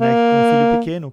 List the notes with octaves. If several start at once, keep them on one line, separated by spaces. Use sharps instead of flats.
A#3